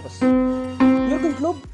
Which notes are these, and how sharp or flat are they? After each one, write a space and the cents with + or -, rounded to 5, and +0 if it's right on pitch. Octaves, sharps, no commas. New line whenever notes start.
C4 -35
C4 +0